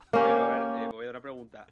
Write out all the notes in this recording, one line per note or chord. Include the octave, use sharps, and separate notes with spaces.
A#3 C#4 G4